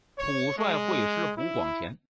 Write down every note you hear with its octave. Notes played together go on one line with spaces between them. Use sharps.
C#5
G#3
E4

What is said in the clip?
虎帅会师湖广前，